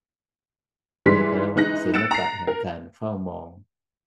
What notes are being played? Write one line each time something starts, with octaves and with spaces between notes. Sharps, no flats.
G#2 E3 G3 G#3 C6 B6
E3 G#3 D#4 F#6 A#6
E6 F#6 A6 C#7 D7 E7
A#5 C7
A#4